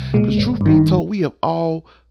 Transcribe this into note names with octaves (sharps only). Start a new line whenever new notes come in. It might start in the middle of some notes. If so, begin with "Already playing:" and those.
Already playing: C2
A#2 G#3
G1
G2 D#3